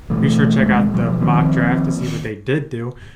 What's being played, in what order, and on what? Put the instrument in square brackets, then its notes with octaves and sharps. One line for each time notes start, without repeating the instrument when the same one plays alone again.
[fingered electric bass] B2 E3 G3 A3
D#1 C3 G#3
B2 F3 G3
D#3 F3 A#3 C4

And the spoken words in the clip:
be sure to check out the mock draft to see what they did do.